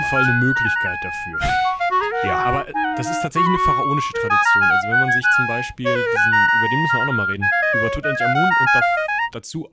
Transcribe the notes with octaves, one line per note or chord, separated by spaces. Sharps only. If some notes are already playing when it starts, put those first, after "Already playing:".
Already playing: G#5
F6
F#6
A#5
G#5
A#5
G#5
F6
F5
F#5 F#6
C#6
F5
F#4 C#6
G#4 A#5
A#4 F#5
F#4
D#4 G#5
F#5
F5
F5
F#4 C#6
B5
C#6
A#4
G#5 D#6
A#5 F6
G#5
F#5
F5
F#5 F#6
G#6
G#5 F#6
F6
C#5
B4
A#4
G#5 F#6
A#5
A#5
F6
F6
F6
G#5 G#6
F5
D#5
C#5
D#5 F#6
G#6
F5 F#6
F#5 F6
A#5
G#5
F5
D#5
G#5
A#5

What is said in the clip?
gemacht. Fall eine Möglichkeit dafür. Ja, Aber das ist tatsächlich eine pharaonische Tradition. Also wenn man sich zum Beispiel diesen, über den müssen wir auch nochmal reden, über Tutanchamun und da, dazu